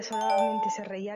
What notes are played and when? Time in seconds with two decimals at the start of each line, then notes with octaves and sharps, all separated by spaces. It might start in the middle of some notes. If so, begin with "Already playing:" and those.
0.12 A5
0.21 G5
0.30 D5
0.38 A5